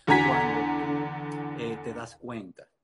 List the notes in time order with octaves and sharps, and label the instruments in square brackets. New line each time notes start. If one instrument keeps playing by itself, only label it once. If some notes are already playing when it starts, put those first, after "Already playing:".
[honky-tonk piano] E2 D3 G#5 A#5 G#6 B6